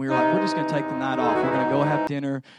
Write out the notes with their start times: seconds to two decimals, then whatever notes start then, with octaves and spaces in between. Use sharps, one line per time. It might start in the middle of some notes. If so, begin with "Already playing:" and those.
0.09 C3 D#4
0.27 E3
0.44 E3
0.62 C3
0.80 E2
0.97 C3
1.14 E2
1.19 A4
1.26 G#4
1.32 E3 F#4
1.42 E4
1.49 G#2 D#4
1.66 G#2
1.84 E3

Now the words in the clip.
we were like we're just going to take the night off we're going to go have dinner